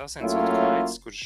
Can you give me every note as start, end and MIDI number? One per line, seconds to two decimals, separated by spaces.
0.22 0.91 54
0.22 0.91 57
0.22 0.91 58
0.22 0.91 61
0.22 0.91 64
0.22 0.91 65